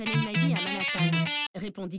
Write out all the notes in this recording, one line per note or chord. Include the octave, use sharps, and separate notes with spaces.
D4
D3 E4
E3 E4
D4
C#4
C#4
D4
E3 F4
E4
D4